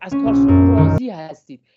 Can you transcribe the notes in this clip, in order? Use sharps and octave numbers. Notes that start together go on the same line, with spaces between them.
C#4
A#1
F#2
D#3